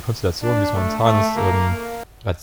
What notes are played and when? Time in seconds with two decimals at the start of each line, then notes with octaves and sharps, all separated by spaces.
0.43 D4
0.74 A3
1.05 A3
1.36 A#3